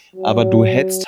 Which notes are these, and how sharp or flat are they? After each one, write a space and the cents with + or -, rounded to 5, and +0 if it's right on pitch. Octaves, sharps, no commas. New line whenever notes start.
F#3 +25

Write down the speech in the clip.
Aber du hättest